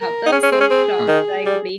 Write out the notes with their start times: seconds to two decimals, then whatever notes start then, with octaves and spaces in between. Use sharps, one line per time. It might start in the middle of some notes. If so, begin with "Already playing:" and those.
Already playing: A#4
0.26 D#4
0.32 C#4 G#4
0.43 C#4
0.52 C4
0.61 C#4
0.71 C4
1.08 D#3
1.46 G3